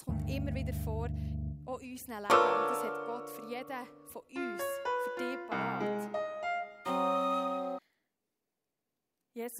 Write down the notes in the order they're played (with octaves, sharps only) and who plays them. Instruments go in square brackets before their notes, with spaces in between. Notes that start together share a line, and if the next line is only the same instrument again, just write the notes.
[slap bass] D2 G2 D#3 A3
[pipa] D3 F4 [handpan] A#4 B4 C#5 [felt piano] C#6 D6 E6
[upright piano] F4
C#5
B4
F4
C2
G#3
D#5
F5
[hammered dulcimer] F#3 C4 [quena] D#6